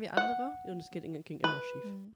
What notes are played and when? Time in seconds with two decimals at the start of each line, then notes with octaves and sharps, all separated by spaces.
0.17 F#5
1.44 B4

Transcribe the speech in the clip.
wie andere? Und es geht, ging immer schief.